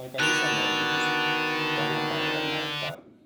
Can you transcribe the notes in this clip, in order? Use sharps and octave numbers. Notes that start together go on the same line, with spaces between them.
D3 D#3 B3 F#4 A5 F#6 F7